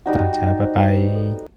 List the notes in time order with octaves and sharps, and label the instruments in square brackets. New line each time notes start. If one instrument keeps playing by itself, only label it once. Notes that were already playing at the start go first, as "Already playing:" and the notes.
[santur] G3 D#4 F#4 [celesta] F#5
[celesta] G5
G5
D#5
C5
B4
B4
A4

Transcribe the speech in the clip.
大家拜拜。